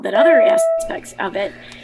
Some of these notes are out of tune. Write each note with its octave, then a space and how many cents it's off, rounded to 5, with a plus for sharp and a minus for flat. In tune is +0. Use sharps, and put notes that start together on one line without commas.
E5 -5